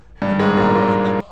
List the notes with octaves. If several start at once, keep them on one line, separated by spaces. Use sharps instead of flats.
G2 G3
G#2 G#3
A#2 A#3
A#2 A#3